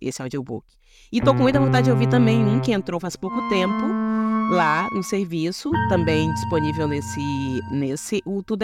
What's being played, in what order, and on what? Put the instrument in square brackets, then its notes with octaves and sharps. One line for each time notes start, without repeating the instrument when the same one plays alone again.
[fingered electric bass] B2
C3
[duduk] A#3 [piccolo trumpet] C6
[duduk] A3
[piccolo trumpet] C#6
[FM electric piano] F#2 A#2 A3 A#5 G6